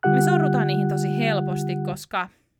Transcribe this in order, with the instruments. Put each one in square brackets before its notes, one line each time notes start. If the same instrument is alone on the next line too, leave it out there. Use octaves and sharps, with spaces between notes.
[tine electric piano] D3 G3 F4 G4 F#5 F#6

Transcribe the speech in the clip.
me sorrutaan niihin tosi helposti, koska